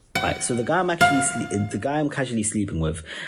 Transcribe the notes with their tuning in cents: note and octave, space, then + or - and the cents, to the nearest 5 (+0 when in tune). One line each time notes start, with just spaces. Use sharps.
F#5 +35
F5 +20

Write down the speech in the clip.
Right. So the guy I'm actually, sle- the guy I'm casually sleeping with